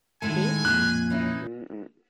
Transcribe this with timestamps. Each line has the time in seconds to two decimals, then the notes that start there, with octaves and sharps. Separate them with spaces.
0.22 A2 D#3 G#3 A3 A4 G#5
0.65 F2 A#2 F#6
1.10 E3 C#4 D#4 E4